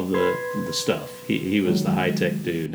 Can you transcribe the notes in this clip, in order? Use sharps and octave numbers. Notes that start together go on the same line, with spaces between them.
B4 B5 C6 G#6
D#3 F#3 G#3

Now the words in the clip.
of the the stuff. He he was the high tech dude,